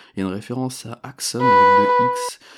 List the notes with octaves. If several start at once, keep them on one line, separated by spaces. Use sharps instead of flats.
B4